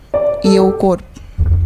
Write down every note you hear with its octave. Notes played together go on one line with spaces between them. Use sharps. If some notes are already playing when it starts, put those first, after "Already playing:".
D5
A4
G4